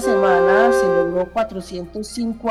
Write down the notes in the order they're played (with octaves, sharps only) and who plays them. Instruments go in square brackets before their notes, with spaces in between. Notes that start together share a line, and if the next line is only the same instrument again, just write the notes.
[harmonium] G4 C5